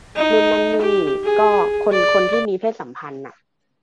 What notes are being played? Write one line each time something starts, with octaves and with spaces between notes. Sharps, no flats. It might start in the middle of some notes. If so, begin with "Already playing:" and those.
D#4
G4
G#4
D5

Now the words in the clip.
นู่นนั่นนี่ก็คนคนที่มีเพศสัมพันธ์น่ะ